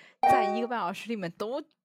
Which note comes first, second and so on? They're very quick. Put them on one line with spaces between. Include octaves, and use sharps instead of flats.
G5 D#5 F#4